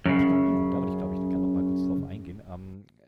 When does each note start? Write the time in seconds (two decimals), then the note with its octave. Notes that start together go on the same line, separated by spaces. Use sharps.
0.06 F#2 A2 C#3